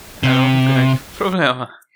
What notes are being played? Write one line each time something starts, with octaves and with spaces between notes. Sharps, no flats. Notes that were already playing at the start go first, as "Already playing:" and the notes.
C3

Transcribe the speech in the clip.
Era um grande problema.